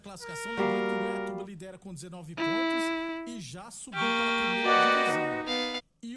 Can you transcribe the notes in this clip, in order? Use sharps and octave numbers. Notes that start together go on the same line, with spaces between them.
A#4
G3 A#3 F#4 G4 F5
E4
A#3 G4 C#6 F6
F#4 B4 D5 D#5 F#5
D#4
B3 F5